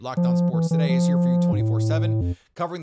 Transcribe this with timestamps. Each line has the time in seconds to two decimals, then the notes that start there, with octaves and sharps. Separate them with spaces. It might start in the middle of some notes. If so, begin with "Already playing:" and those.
0.17 F3
0.53 E3
0.71 E3
0.89 F3
1.52 G#2
1.60 A2
2.21 F2